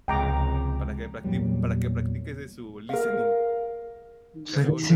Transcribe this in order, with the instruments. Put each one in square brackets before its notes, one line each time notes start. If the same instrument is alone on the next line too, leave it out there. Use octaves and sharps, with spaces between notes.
[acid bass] C#2 [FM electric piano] C3 F3 G#3 [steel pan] G5 A#5 D6
[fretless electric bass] E2 A#2 F#3 G3
[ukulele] A#4 F5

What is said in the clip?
eh, para, que practi- para que practiques su listening. Luego,